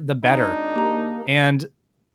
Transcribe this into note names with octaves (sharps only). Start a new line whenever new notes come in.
G#1 D4 D#4
A#3 G4 A#5